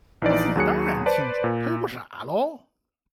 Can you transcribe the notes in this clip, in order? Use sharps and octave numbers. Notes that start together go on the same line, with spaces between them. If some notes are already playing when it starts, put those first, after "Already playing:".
A#1 E3 D#4 D5
D#2 F#3 G#4 F#6 C#7
B4 C5 D5 A5
A#2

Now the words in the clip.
他自己当然清楚，他又不傻喽。